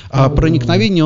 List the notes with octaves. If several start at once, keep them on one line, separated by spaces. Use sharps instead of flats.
D3
C3
A#2
B2
A#2